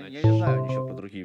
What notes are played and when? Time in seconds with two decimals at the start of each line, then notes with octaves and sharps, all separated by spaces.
0.24 A2
0.47 C3
0.69 C3